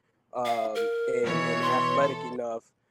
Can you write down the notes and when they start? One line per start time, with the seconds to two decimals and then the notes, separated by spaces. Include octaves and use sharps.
0.46 F5
0.75 A#4
1.23 B2 E3 C#5
1.62 C6
2.02 A4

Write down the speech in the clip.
um, and, and athletic enough